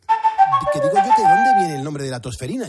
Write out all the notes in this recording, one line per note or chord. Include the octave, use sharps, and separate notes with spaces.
A5
A5
G5
C#6
D5
C#5
G5
A5
G5